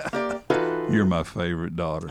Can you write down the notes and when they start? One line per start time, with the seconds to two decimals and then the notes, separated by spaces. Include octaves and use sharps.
0.13 A#3 G4 D5
0.50 E3 D#4 F4 F#4 A4 B4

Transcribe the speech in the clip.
You're my favorite daughter.